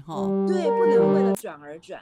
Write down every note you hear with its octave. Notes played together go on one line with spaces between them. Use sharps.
G3
A#4
G3